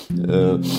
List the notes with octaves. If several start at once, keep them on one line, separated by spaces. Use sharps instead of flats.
F3 G#3 C4
C3
F3 G#3 C4